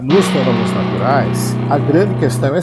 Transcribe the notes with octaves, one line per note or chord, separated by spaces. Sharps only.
B1 F#2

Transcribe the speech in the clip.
nos fenômenos naturais, a grande questão é a